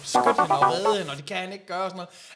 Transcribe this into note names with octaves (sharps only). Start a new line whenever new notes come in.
B2 B3 D4
C#4 E4
D4 F#4
E4 G4
B2 G4 B4
A4 C#5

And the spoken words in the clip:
beskytte hende og redde hende, og det kan han ikke gøre, og sådan noget.